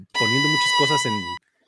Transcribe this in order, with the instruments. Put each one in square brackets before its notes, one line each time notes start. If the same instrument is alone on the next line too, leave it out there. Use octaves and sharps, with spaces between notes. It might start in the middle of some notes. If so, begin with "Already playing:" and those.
[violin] B5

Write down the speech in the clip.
poniendo muchas cosas en,